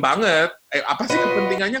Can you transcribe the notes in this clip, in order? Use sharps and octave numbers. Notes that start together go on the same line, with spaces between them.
F4 F#4 B4 D#5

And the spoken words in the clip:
banget. Eh, apa sih kepentingannya